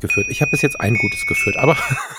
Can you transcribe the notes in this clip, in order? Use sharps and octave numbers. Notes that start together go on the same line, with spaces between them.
D#7
C#7
E7
E7